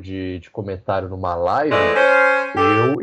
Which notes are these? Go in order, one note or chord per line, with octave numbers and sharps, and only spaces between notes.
E3 F3 G#3 A3 D5
C#4 C5
G4 A4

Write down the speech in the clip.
de, de comentário numa live, eu